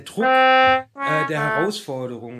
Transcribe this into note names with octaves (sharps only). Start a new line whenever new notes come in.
C4
C#4
A3